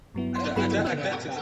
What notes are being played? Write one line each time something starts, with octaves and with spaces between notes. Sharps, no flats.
G2 F#3 B3 E4
C6
G2 F#3 B3 E4 B5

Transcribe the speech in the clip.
Ada Tapi ada ada